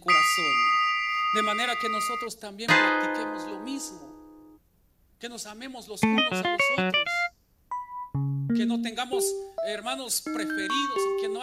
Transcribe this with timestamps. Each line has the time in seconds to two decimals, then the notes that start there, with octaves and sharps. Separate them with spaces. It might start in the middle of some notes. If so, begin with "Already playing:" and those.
0.08 D#6 B6 C7 D7 F7
2.68 D#4 F4 G#4 B4 C5 A5
6.03 A3
6.18 D#5
6.32 F#3
6.45 F4
6.60 C#5
6.78 F#3
6.94 D5
7.06 F5
7.71 B5
8.15 C#3
8.50 A#3
9.13 G4
9.58 E5
10.27 D#4
10.50 G6
10.70 C#6
10.96 G4